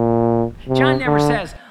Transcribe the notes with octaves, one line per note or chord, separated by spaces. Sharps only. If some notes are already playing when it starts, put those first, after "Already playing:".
Already playing: A#2
C3
D3